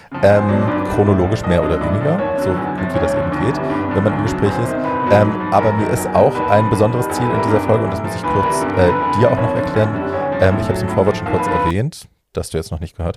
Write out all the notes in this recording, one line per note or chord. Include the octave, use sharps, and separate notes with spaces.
C#3 F3
E2 C5
B2 F#3 D5
G2 D5
D#3 G3
A2
F3
D#2 D#5
D3 F#3
A2 D5
F3
D#2 C#5
D3 F#3
E2
C3 F3
D2 C#5
D3 F3
D2
C3 E3 G3
G2
D3 F3
D2
C#3 F#3
E2 C5
C3 D#3
C2 B4
B2 F#3
G#2
F3
F#2 A#4
D#3 F#3
E2
B2 G3
D#2 B4
C#3 F3
D#2
D#3 G3
E2 A4
B4
C3 E3 G3
A#4
G2
E3 G3
A2
F3
D2 B4
C3 E3 G3 A#4
G2 A4
A#4
D3 F3
B4
E2
C3 F3
D#2 C#5
D3 F3
F#2
D3 G3
E2 C#5
C#3 F3
A2
F#3
A2
F3
D#2 F5
B4
D3 F3
B4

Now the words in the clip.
Ähm, chronologisch mehr oder weniger, so gut wie das eben geht, wenn man im Gespräch ist. Ähm, aber mir ist auch ein besonderes Ziel in dieser Folge, und das muss ich kurz äh, dir auch noch erklären. Ähm, ich habe es im Vorwort schon kurz erwähnt, dass du jetzt noch nicht gehört